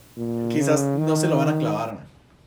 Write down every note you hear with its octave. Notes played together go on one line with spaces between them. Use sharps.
A#2
C#3
D#3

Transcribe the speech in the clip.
quizás no se lo van a clavar, man.